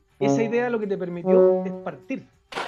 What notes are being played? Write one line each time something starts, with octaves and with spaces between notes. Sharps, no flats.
C#3
F#3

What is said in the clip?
Esa idea lo que te permitió es partir,